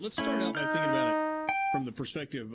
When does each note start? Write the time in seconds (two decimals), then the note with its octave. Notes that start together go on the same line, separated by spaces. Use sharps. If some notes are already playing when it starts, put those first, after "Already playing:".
0.18 A3 C#4 E4
0.55 D#4 F6 G6
1.49 G5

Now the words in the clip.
let's start out by thinking about it from the perspective